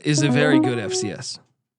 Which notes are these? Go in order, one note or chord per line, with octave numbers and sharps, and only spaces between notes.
D#4
B3
C4
D#4
F#4